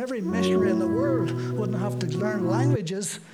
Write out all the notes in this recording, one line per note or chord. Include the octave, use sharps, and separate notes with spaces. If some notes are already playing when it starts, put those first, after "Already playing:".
E4
F#2 F#4
F#4
A2 E4
B2
B4
A2 F#4
F#4
B2 E4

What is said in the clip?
every missionary in the world wouldn't have to learn languages.